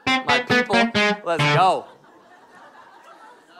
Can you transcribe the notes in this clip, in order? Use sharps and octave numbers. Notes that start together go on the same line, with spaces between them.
C4
B3
B3
A#3
G#3
D3